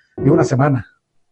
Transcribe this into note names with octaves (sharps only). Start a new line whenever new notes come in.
G#1 G#2 F3 F#4
F#4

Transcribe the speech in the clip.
una semana.